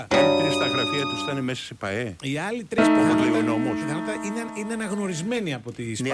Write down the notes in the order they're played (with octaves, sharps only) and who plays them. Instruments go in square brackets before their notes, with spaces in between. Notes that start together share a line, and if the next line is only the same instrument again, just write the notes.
[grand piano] G2 [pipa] F#3 G3 [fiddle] D#6
[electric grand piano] A3 D#4 E5 F6 D#7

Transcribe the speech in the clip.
Οι άλλοι τρεις στα γραφεία τους ήταν μέσα σε ΠαΕ. Οι άλλοι τρεις λέει ο πιθανότατα, νόμος. πιθανότατα είναι, είναι αναγνωρισμένοι από τη Ναι, ΣΠΑΕ.